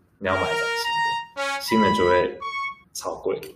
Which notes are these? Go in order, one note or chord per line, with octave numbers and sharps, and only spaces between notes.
A#4
A#5
C#4
B5
C#6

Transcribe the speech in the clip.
你要买一张新的，新的就会超贵。